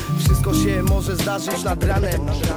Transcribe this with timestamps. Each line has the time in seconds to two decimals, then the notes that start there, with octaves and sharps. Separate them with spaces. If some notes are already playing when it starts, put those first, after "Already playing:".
Already playing: D6
0.09 D3 F3
0.29 C3 D6
0.51 G3 C4 D#4